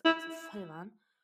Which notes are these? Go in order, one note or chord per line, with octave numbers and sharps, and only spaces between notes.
E4